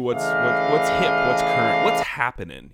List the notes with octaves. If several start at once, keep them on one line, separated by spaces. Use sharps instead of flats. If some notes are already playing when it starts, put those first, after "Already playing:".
C#3 E3 A3 D4 D#5 F5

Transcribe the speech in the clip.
What's what's what's hip? What's current? What's happening?